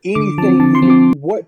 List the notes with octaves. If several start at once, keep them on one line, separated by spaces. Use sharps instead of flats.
D3 D6
F3 C4 A5
D3 A5
C6
F3 C4
D6